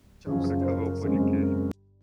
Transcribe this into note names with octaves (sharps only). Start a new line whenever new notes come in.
F#2 C#3 F3 G#4
C5
A#4
F#2 C#3 G#3 C4
A#4